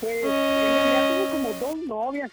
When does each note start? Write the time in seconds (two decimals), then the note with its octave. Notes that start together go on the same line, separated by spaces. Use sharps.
0.24 C#4 D#5